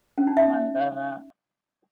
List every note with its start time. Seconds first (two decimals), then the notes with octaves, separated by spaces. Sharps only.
0.18 C#4
0.27 D#4
0.37 E5